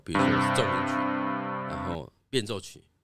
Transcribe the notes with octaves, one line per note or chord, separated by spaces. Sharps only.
G2 C3